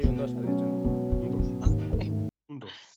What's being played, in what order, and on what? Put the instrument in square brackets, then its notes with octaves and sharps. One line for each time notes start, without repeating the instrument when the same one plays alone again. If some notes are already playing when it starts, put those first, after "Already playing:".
[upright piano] B2 [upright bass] A3
[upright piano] F#3 C#4
[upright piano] B2 [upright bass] G#3
[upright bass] A2
[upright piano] F#3 C#4
[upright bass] A2
[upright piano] D#2 [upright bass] G#2
[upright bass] G#2
[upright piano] D#3 A3